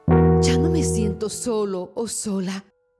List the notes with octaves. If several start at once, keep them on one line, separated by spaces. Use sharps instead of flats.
E2 E3 F#4 A#4